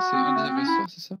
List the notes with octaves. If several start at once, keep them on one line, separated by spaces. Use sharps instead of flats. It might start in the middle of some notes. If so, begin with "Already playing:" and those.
Already playing: F#4
C4
C4
A3
C4
C#4
E4